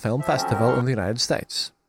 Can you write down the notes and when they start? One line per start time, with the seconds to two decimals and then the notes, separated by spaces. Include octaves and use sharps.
0.20 F3 E5
0.35 D3 F3 F#3 C4 C#4
0.52 F2 A#4
0.68 E3 C6 C#6 F6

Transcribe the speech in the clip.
Film Festival in the United States